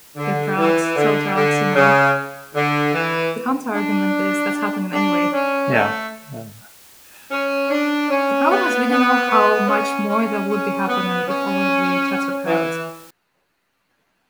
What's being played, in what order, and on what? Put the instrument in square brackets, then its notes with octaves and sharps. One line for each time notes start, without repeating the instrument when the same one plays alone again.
[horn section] D3
E3
D3
D3
C#3
D3
E3
D4
D4
C#4
A3
C#4
D4
C#4
B3
B3
B3
C#4
C#4
C#4
B3
C#4
E3